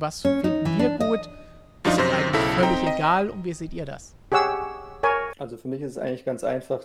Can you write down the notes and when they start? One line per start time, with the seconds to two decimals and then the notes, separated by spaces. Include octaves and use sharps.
0.25 C#4
0.44 D#4
0.65 E3
0.79 D4
1.00 D#5
1.84 F#2 F3 D4 D#4 F4
1.98 F#2 C3 C5 A#6
2.33 B1 C#3 E4 A4 B6
2.63 C4 D#4 G5 A#5
2.87 D#5
4.32 G4 G#4 C#5 F#5 E6
5.03 A#4 C#5 G#5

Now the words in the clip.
Was finden wir gut? Ist es eigentlich völlig egal und wie seht ihr das? Also für mich ist es eigentlich ganz einfach.